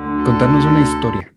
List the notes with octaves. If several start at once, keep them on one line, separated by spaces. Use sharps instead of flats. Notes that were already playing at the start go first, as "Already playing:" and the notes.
Already playing: D2 D3 F#3
A4